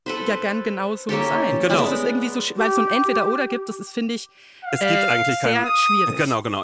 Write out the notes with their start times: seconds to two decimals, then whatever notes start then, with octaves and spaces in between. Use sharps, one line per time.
0.06 A4 B4 C5
1.09 A#3 C#4 G4 A4
1.70 G#3 B3 D5
2.56 G4
4.65 F5
5.65 D#6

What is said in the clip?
ja gern genauso sein. Genau. Also es ist irgendwie so, weil es so ein Entweder-Oder gibt, das ist, finde ich, es gibt äh, eigentlich sehr kein, schwierig. Genau, genau.